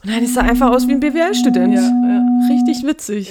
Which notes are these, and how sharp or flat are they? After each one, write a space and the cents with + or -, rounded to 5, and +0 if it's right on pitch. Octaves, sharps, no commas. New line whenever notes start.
B3 +10
B3 -15